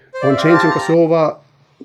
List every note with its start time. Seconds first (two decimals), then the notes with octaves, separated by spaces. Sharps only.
0.14 C5
0.21 D5
0.30 E5
0.36 C4 G4 F5
0.54 A5
0.71 A#5